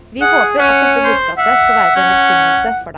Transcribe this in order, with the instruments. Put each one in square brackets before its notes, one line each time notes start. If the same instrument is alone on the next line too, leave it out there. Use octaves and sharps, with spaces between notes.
[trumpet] G#4 [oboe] F#5
[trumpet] C#4 [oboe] F#5
[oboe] C5
[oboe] E5 [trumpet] F#5
[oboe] C#4